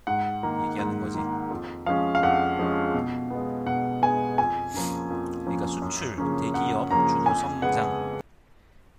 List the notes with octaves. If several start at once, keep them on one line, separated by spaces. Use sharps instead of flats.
G#2 F#5
D#3 A#3
G#2
D#3 A#3
F2
F3 G#3 C#4 F5
F5
F2 F#5
F3 G#3 C#4
B2
G#3 B3
B2 F#5
G#3 B3 G#5
F2 G#5
F3 A#3 C#4
F2
F3 A#3 C#4
F#2
C#3 F3 A#3 C#4
F#2 F#5
C#3 F3 A#3 C#4 A#5
F2 G#5
C#3 G#3 B3 F#5